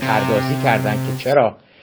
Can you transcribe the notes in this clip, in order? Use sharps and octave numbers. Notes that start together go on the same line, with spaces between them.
C3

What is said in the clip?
پردازی کردند که چرا